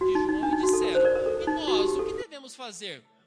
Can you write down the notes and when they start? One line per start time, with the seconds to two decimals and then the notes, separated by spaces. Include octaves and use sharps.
0.01 F#4
0.15 D#4
0.29 D#4
0.43 D4
0.53 D#4
0.63 F#4
0.73 A4
0.84 A#4
0.95 C5
1.05 A#4 D5
1.16 A#4
1.26 A4
1.47 D#4
1.68 F#4
1.78 G4
1.88 G4
1.99 A4